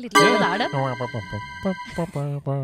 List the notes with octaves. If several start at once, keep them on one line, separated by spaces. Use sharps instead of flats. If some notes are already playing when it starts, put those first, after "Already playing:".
D4 G#4 D5 B5 D6 G6 C7